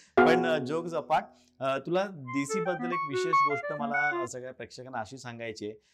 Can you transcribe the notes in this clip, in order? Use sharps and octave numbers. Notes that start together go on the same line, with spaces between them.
B3 F#4 G#4 F5
C6
A4
G5
B3
C#6
F#4
C#6
F5
D5
A#3
F#5
F4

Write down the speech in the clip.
पण जोग जपाट तुला डीसी बद्दल एक विशेष गोष्ट मला सगळ्या प्रेक्षकांना अशी सांगायची आहे